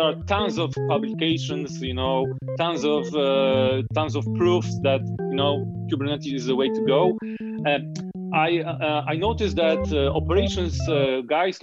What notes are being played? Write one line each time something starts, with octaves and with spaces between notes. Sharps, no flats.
E3 B4
F2
A3 A#4
C3
C3 G#4
A3
E3
C3
E3 F#4
E3
F2
E3
C3 G4
C3
C5
E3
B4
A3
F3 A#4
F3
A3
A2
A2
A2
A2
A3
A2
F3
A2
F3
F3 G4
A2
F3
A2
C3
D#3
D#3
A3
A3 A4
D#3
A3
A3
A3
D#3
D#3
F#3
F#3
D#3
D#3
C3
C3
D#3
E2
G3
G3 C5
E2
D#3
E2
G3 D5
E2
C3
E5
D#5
D#3 D5
C#5